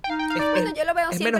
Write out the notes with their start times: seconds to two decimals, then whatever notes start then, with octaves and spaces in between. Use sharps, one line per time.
0.04 G5
0.09 D#4 F5
0.19 G5
0.30 F5
0.39 D5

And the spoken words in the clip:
es, Bueno, es- yo lo veo es siempre.